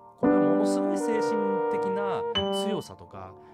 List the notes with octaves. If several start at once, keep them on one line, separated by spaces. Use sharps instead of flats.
G3 B3 D4
A#4
G3 F#7